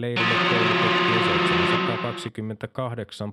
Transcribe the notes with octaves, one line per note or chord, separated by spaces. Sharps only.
F3 F#3